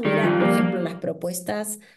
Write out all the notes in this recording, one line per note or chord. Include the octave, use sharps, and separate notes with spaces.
D#3 G3
F2 F3
G3 A#3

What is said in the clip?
mirar, por ejemplo, las propuestas